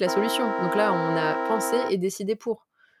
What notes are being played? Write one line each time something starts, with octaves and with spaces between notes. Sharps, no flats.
C4 E4 A#4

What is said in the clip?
la solution. Donc là, on a pensé et décidé pour.